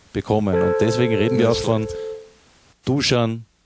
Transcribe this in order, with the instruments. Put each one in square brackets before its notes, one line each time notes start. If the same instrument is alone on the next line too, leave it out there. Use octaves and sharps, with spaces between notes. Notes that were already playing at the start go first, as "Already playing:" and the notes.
[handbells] A4 C5 G#6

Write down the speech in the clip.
bekommen. Und deswegen reden wir auch von Duschan,